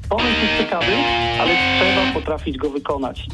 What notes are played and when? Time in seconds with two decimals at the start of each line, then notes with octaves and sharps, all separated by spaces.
0.19 A#3 D#4
0.81 A#2
1.45 C4 F#5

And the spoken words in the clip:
Pomysł jest ciekawy, ale trzeba potrafić go wykonać.